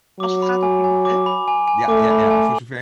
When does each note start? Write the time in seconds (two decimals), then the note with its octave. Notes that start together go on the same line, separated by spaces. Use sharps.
0.20 F#3 D6
0.42 B5
0.63 G#5
0.84 G#5
1.05 D6
1.26 B5
1.48 G#5
1.68 G#5
1.89 A3 D6
2.11 B5
2.31 G#5